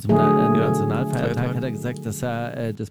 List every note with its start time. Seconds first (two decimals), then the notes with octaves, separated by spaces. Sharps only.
0.09 D3 F3 F#3 A3 G#4